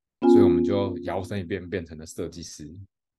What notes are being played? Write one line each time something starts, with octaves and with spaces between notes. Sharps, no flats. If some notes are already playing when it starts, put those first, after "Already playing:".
B3 C#4 F4 G#5